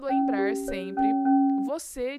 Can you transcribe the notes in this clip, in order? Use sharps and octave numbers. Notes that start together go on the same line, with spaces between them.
C#4
G4
C#5
C#4
C#4